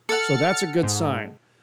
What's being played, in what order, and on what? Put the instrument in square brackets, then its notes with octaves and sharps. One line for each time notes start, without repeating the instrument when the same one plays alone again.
[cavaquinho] A4 F#5 [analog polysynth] F6 A6 C#7
[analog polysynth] G#2